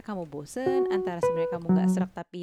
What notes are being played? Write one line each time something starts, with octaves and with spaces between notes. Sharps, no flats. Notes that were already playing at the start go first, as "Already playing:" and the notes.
F#4
B4
F#3